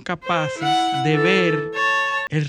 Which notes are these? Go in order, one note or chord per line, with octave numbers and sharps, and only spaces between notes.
C5
E4 F#5
E3 A4
C#5 A5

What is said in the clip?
capaces de ver el